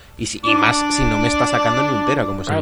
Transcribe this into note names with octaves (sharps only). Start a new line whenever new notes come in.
D4 D6